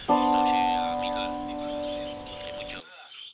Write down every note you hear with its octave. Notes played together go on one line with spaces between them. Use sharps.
B3 D4 C5 D5